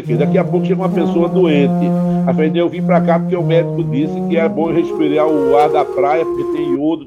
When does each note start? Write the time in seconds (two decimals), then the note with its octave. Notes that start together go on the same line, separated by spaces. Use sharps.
0.04 D#3
0.16 F3
0.41 D#3
0.47 F3
0.80 F3
0.91 G#3
0.96 F#3
1.12 F3
1.21 F#3
1.27 F3
1.44 F3
2.72 F3
3.36 D#3
4.00 F#3
4.32 G#3
4.65 F4
4.89 G#4
4.97 F#4
5.29 A#4
5.61 G#4
5.71 F#4
5.82 G#4
5.93 F#4
6.14 F4
6.36 F4
6.53 D#4
6.57 F4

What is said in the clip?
o quê. Daqui a pouco chega uma pessoa doente. Aí fala, eu vim para cá porque o médico disse que é bom respirar o ar da praia, porque tem iodo,